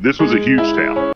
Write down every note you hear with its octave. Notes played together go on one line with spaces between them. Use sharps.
G#3
E4
C#4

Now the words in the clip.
This was a huge town.